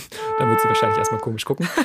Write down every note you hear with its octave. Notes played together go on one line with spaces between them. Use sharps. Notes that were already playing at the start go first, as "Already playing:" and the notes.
A4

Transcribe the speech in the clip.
dann wird sie wahrscheinlich erstmal komisch gucken.